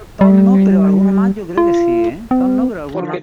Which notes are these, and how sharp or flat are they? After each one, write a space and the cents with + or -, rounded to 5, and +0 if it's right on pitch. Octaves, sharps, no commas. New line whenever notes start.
G3 -20
F4 -30
C4 -40